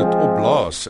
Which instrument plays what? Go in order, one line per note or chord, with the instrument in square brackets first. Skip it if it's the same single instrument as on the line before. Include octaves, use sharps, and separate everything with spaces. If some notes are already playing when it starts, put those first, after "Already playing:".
Already playing: [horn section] F3 G#3 C4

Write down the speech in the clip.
dit opblaas.